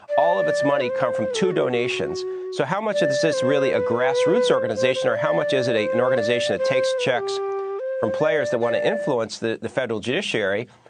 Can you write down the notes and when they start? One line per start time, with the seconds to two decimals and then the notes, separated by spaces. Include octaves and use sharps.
0.09 D5
0.81 B4
0.90 C5
1.31 B4
1.35 A4
1.51 F#4
2.93 D5
3.33 C5
3.74 B4
4.54 C5
4.76 C5
4.95 C5
5.15 D5
5.77 C5
6.17 D5
6.58 C5
6.98 B4
7.18 G4
7.79 C5
8.20 D5
8.60 D5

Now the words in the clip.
All of its money come from two donations. So, how much of this is really a grassroots organization, or how much is it a, an organization that takes checks from players that want to influence the, the federal judiciary?